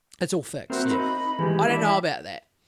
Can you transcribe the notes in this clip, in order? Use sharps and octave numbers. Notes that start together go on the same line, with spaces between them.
C4 F#4 A#4 C5 E5
D#4 B5
E3 G#3 G4
D4 E4 E5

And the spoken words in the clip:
It's all fixed. Yeah. I don't know about that.